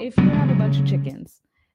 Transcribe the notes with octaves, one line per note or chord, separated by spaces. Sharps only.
C#3 F#3 B3
E3 G#3
C#3
F#3
C#3